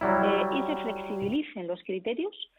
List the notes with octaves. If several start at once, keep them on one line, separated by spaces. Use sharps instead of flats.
F#3 G3 E4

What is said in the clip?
eh, y se flexibilicen los criterios